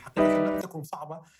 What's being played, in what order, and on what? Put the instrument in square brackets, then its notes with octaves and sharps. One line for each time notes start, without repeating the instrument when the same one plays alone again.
[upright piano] G3 D#4 G4 B4 E5